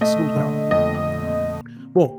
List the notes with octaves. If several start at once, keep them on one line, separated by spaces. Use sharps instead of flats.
A3 D#5
D3
F2 D#5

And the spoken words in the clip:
de segundo grau. Bom,